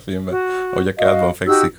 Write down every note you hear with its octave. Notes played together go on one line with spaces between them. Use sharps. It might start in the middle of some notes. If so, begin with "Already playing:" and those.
F#4
F#4 D#5 F5
D#4 F#4 G4 E6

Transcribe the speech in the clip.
filmben, ahogy a kádban fekszik